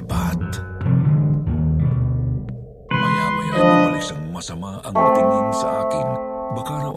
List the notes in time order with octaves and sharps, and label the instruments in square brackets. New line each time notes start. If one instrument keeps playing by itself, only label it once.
[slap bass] A#1 E2
F#2
C3 F3 G3
A#2 D3 E3 G#3
D#2 A#2 D#3
D2 B2 G3
[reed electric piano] C#3 E3 G#3 [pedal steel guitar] B4 [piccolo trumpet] C6
[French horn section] F3 D4 [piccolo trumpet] D#5
[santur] A3 C4